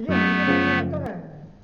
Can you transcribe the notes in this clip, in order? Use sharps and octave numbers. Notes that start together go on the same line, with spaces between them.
F#2 A3 B3
C#3 F3